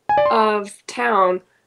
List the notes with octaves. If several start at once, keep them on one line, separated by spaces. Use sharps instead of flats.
G#5
D5
C6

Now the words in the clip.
of town